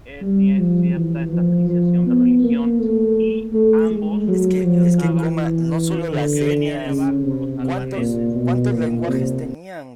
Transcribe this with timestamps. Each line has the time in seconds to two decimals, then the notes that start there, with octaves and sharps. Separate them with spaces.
0.21 G3
0.58 F3
0.95 E3
1.33 F3
1.69 F3
2.06 B3
2.43 A#3
2.80 A3
3.53 A3
3.91 G#3
4.28 F#3
4.64 F3
5.02 E3
6.12 D3
6.86 C#3
7.23 C3
7.60 C3
7.96 A#2
8.34 B2
8.70 A#2
9.07 C3